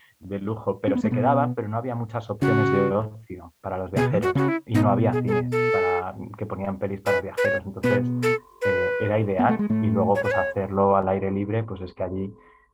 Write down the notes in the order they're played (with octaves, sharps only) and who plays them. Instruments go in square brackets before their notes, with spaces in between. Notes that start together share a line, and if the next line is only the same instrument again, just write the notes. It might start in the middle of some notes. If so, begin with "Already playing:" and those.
[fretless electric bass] C#4
B3
A3
B2 B3
[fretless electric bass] C#3 C#4 [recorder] F#4
[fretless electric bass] B2 B3 [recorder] G#4
[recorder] F#4
[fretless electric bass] C#3 C#4 [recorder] F#4
[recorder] E4
[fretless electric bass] B2 B3 [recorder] D#4
[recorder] G#4
A4
G#4
A4
B4
B4
C#5
[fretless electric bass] B2 B3 [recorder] B4
[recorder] A4
B4
[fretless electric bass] B3
A3
G#3
A2 A3
[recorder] C#5
B4
C#5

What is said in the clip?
de lujo, pero se quedaban, pero no había muchas opciones de ocio para los viajeros y no había cines para, que ponían pelis para viajeros. Entonces, eh, era ideal. Y luego, pues hacerlo al aire libre, pues es que allí